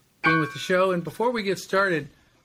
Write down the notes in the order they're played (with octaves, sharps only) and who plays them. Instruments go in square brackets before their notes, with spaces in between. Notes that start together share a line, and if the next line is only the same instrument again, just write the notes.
[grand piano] C#6 F#6 G6 C#7 D7